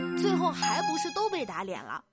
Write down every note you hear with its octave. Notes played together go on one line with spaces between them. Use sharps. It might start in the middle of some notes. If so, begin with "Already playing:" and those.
Already playing: F3 C4 F4
G#5